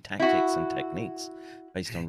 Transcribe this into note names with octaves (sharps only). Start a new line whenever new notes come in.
E4 F#4